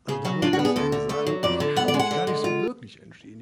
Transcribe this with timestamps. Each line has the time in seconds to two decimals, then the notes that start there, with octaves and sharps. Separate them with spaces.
0.08 C#3 G#4
0.25 F#3 F#4
0.42 D4 F4
0.53 F#4
0.59 B3
0.65 G#4
0.76 D2 A4
0.92 D3
1.09 A3 B4
1.27 F#3
1.43 F2 D5
1.60 D3
1.76 B3 F#5
1.88 D5
1.94 G#3
1.99 F#5
2.11 D3
2.27 G#3
2.44 F4